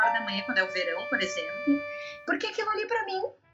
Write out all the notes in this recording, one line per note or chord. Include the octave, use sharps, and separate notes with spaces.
D5 F5 A5 A#5